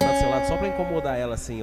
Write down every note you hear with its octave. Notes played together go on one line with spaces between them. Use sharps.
C#4